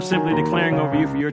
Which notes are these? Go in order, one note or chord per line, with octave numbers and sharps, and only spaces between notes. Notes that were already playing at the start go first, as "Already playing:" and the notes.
Already playing: F#3
D#3 G#5
D#2 A#5
F#3
C#3
C#2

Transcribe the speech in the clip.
simply declaring over you for your